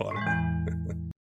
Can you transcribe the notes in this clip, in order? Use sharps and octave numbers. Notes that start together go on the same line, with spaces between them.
A2
G#3
E3
E2